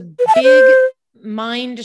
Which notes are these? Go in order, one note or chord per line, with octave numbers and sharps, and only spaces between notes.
B4
A5
E5
C5